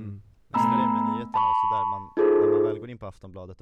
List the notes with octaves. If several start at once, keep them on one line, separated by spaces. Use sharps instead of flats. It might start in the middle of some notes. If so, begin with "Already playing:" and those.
A3 B3 G#5 A#5 B5 E6
A5 B5 C#6
D#4 F4 G#4 A4 C5